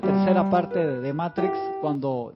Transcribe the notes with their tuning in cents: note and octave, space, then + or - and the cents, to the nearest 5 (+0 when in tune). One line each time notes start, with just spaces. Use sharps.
G3 -10
B4 -20
G4 -15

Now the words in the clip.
tercera parte de, de Matrix, cuando